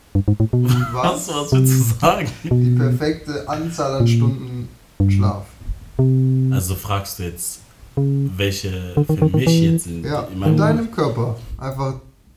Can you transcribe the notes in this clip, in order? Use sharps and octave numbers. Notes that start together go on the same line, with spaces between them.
G2
G#2
A2
B2
C3
B2
A#2
G2
C3
C#3
D3
D#3
D#3
D#3
E3
D#3